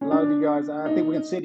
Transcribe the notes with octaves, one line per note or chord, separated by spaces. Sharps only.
C#4
D4
D#4